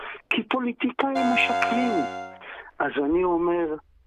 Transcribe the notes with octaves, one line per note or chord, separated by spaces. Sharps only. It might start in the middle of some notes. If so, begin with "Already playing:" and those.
F#2 F#3 F5